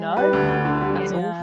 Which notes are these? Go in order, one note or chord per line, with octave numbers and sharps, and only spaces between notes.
G3 B4
D2
D2
D3
G3